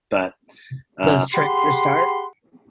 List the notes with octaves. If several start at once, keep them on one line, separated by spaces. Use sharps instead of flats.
G4 G#4 F#5 B5 C6